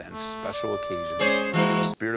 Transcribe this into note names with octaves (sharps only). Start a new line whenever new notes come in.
A3
D5
G#3 C#4 G#4 C5 C#5
E3 G#3 A#3 E4 F#4